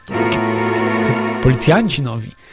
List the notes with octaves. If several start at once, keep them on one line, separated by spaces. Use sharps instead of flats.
A2 A3 B3 F4 F#4 A#4